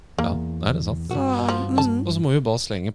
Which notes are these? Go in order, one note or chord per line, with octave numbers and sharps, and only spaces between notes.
E2 A#3
G2 F#4
F3
A5